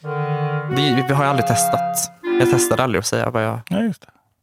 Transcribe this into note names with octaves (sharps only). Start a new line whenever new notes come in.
D3 D#3
F#4
C#3 F3 F5
G3 B3 D4 E4 F4